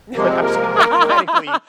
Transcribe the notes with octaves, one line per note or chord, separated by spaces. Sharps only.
C3 F3 G#3 A#3
C4
A#3 A#4
D#3 G#3